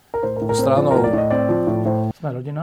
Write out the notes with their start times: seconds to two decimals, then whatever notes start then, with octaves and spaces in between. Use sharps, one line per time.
0.14 A#4
0.23 A2 C5
0.36 A#4
0.41 A2
0.49 A#4
0.58 C4 C5
0.76 F3 D5
0.91 A2 A#4
1.04 D5
1.13 A2 D#5
1.30 C4 D5
1.49 F3
1.67 A2
1.85 A2 C5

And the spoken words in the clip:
stranou Sme rodina.